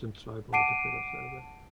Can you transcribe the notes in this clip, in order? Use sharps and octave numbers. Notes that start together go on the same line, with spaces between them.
F#5 A5 D6 C7 D7 D#7